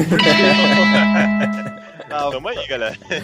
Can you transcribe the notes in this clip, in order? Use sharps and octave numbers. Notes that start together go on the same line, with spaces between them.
G#3 E5 B5